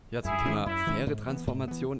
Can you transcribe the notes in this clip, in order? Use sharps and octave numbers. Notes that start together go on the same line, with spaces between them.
F#2 E4 G#4
D#3 G#3 C#4
F#2 E4
D#3 G#3 C#4
G#2
E3 B3
G#2
E3 B3